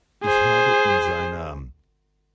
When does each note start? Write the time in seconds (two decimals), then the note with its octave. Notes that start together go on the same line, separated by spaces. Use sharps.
0.24 G#4 C5